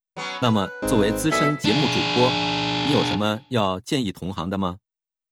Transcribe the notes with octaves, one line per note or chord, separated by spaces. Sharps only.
F#3 B3 C#4
B4
G#1 G#2 C4
B1 A2 A4 E5 G#5 D#6 B6
D4 G#4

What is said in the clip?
那么，作为资深节目主播，你有什么要建议同行的吗？